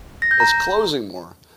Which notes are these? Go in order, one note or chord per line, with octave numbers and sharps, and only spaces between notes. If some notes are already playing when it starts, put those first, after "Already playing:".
A#6
G6
A#5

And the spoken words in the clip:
it's closing more.